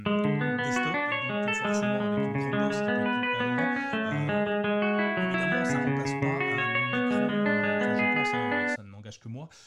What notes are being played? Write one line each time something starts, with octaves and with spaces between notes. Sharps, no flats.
G#3
D3
B3
B3
F#4
D4
C#5
G#3
A4
G#3
G#3
G#3
C#3
C#3
G#3
G#3
B3
B4
B4
B3
C#4
C#4
A3
D3
G#3
G#3
G#3
F#4
E4
F#3
E4
B3
C#3
C#3
C#3
C#3
F#4
C#5
C#5
B3
G#3
G#3
D4
G#3
B3
G#4
G#4
B3
D4